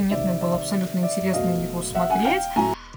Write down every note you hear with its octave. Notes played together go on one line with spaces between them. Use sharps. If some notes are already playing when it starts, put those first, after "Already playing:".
C3 D#3 G3 D5 E5
D5 E5
D5 E5
B2 F#3 A3 D#5 F5
E5 F#5
F#5 G#5
F5 G5
A2 F#3 A3 G#5 A#5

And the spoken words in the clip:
Нет, мне было абсолютно интересно его смотреть.